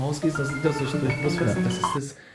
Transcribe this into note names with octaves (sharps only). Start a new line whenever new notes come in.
D#4
F6
C7
A4
E7
D3
C#7
F3
G#6
F#3
F#7
C6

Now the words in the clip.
Haus gehst, das das durch, durch den Bus fährst, Ja. das ist das